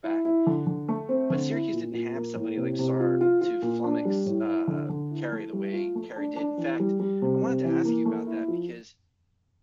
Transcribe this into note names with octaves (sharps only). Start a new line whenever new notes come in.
E4
E4
D3
D3
A3
C4
D3
E4
A#2
A#2
A#3
A2
C3
C3
F4
F4
F4
A#2
D4
G3
A2
E4
D3
D3
E4
A3
G3
F4
A3
D4
D4
E3
G3
G3
C3
C3
E3
A#3
A3
E4
F3